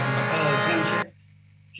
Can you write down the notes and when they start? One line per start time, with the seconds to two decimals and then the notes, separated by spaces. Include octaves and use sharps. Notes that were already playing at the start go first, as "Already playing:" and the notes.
Already playing: A#2 F3 G#3 C#5
0.48 D#5